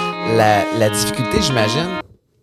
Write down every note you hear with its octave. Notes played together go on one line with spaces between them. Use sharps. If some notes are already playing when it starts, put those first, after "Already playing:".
Already playing: F3 G#4
D#4
D#4
G#3
D#4
A#3 F4
D#4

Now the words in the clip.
La, la difficulté, j'imagine,